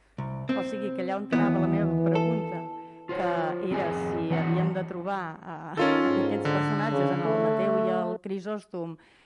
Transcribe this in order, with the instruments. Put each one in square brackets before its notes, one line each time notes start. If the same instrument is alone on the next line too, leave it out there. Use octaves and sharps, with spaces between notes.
[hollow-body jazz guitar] C2
C4
[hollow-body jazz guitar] D#2 B3 [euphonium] E3
[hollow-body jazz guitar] A4
[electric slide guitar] F4 C5 C#5
F2 C4 G#4 D#5 G#5
E3 F#3 D4 E5 F#5
[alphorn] D#3 [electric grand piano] C#4 F4 A4
[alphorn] G#2
[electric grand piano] D3
[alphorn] C#3
A3